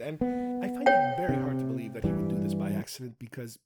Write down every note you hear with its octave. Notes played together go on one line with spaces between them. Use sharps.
B3
C#5 G5
C3
G2 E3 G3